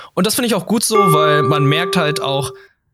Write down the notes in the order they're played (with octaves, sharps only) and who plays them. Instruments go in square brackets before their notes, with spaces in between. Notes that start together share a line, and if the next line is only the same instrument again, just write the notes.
[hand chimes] G4 D6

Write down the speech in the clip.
Und das finde ich auch gut so, weil man merkt halt auch,